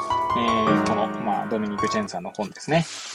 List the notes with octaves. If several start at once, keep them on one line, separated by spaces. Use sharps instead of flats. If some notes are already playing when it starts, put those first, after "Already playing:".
Already playing: C#6 D6
B5
C6
C#6
G#2 D#3 F#3 D6
C#6
C#6